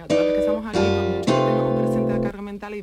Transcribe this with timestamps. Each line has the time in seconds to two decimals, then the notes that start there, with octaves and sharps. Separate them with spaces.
0.10 D#4 B4 D5
0.73 F#2 G3 F4 A5
1.27 C3 A3 D#4 F4 B4